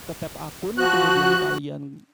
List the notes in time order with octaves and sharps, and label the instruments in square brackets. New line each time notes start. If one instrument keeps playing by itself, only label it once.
[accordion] F3 F#4 F#6